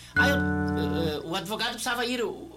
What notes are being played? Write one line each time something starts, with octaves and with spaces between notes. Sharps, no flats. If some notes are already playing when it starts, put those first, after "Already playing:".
F2 D3 F#3 F#6